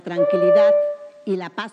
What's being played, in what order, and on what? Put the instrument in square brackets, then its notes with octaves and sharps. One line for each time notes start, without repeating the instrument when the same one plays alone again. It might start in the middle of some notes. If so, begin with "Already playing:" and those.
[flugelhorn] D5